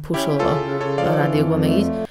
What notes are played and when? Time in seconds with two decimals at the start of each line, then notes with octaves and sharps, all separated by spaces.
0.14 C#4 E4 G4
0.31 C#4
0.39 F4 A4
0.47 C#3
0.64 C#3
0.81 C#3 A4 C#5
0.98 F3 D5 F5
1.15 E3
1.31 F2
1.48 F2
1.65 A3
1.81 A3